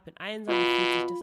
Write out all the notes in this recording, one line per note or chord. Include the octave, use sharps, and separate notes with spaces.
B2 F4 B5